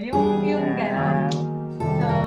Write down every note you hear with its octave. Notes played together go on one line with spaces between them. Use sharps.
E3 G3 B3 G#4
D#3 F#3 A#3
C3 D#3 G3 A4
B4
A#4